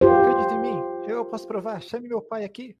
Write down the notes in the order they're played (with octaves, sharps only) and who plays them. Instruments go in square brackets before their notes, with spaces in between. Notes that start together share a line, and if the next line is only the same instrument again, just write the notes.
[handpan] F4 G4 C5